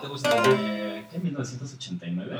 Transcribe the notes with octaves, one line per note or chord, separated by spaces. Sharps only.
D4
A#3
F4
C3
E4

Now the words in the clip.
te gusta? El de, ¿qué? 1989,